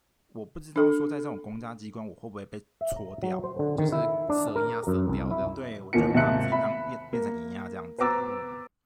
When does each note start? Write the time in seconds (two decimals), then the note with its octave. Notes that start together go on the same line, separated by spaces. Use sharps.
0.76 D4 A4
2.81 E5
2.96 A#5
3.23 F#3
3.44 C5
3.59 D3
3.78 D#3
3.92 E4
4.30 D4
4.56 A#4
4.87 F#2
5.08 C2
5.31 E4
5.93 A1 D#2 A#2 A#3 D#4 C#7
6.14 D#2 G#2 C3 E5 F#6 C#7
6.52 E5 B5
7.13 A#3
7.98 B4 C5 A#5 D6 E6 A6